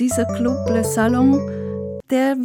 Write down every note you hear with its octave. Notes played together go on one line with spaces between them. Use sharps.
F#2 E5
G3 D5
F#2 C#5
F#2 B4
C#3 A4
F#2
B4
G3
C#5
G3